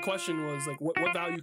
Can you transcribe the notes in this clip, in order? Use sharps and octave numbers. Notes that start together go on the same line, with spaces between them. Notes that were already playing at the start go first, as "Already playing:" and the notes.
Already playing: F4
F#4
F4
F#4